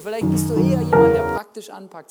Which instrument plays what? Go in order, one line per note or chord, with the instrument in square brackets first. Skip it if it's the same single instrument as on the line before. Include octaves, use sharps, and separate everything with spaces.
[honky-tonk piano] F#2 D#3
F#2 D#3
E2 C#3 E3 A#4